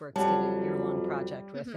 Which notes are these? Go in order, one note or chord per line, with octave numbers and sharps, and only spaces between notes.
F2 F#3 G3 A5